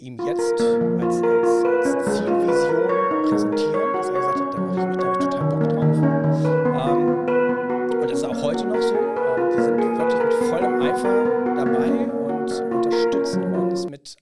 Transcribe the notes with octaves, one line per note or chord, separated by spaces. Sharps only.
F4
A#4
A#3
F3
F4
A#4
F4
B4
C#4
G#3
F4
B4
A#4
C#5
D#4
G#3
A#4
C#5
F#4
C#5
C#4
F#3
F#4
C#5
C#4
D#3
A#3
D#3
C#4
D#3
B4
B3
F4
B3
B4
B3
F#4
A#4
C#4
A#3
F#4
A#4
G#4
B4
F4
A#3
G#4
B4
A#4
B3
F#4
B3
A#4
B3
F#4
A#3
C#4
A#3
F#4
A#3
F4
A#4
C#4
F#3
F4